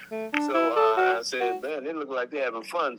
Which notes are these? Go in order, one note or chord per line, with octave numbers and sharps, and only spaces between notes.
A3
D4
E4
A4
F#4
F#4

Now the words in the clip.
so uh, I said, man, they look like they're having fun.